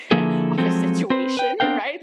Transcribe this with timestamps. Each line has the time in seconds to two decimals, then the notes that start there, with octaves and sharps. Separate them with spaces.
0.11 D3 F3 A#3 E4 G#4 A4
0.58 F3 F#3 G#3 C4 A4
1.10 C4 B4 C5
1.37 B4 G5
1.60 B3 C4 D4 A#4 F5 G5